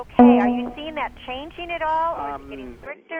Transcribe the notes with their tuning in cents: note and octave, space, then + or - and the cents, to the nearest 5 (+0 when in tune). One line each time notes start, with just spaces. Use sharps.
B3 -20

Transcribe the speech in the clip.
okay. Are you seeing that changing at all, or is it getting stricter?